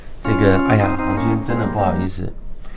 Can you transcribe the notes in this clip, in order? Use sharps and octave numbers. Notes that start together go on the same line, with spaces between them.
C#4 F4
C4 D#4
C4 D#4
A#3 C#4
G#3 C4
G3 A#3
G3 A#3